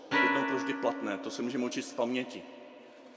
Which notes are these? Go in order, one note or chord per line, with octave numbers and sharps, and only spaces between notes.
C#4 D4 A#4 B4 D5 E5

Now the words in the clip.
jednou provždy platné, to se můžeme učit z paměti.